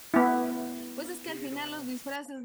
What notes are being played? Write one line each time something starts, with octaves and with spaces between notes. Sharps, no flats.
B3 E4